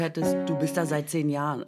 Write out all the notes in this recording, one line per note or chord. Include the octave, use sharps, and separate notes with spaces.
F#3 C#4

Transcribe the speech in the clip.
hättest, du bist da seit zehn Jahren.